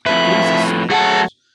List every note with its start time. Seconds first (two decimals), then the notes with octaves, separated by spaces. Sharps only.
0.06 F2 A2 B4 E5
0.90 F#3 A3 G#4 F#5 A5